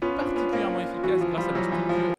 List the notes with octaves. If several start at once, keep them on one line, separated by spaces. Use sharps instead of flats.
B3 C#4 F4
C4 D4
B3 C#4
A#3 C4
E3 F#4
F3 F4
F3 G3 F4
E3 F#3
E3
F3